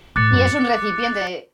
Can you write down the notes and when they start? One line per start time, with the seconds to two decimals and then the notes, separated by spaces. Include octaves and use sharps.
0.16 A2 D6 F#6 A6 C#7
0.32 F#2